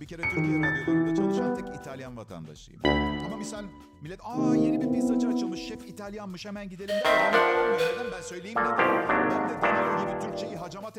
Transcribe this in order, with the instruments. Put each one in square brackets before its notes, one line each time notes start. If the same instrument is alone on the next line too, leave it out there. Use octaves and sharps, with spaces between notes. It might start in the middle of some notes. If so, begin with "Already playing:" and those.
[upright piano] C#7
D#3
A6
E3
G3
B3
[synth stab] D2 B5
[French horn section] C3 D#3 A#3
B3 C4 E4
[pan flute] D#5
[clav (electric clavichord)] D#3 C4 [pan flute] E5
[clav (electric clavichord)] G2
[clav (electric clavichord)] F3 D4 F#5 [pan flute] A#4
[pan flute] B4
[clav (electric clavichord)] A#2 A#3 A4
C2 B2 F3 A#3 G4
G#1 D#2 F#3 D4
G2 A#2 D#3 D4 E4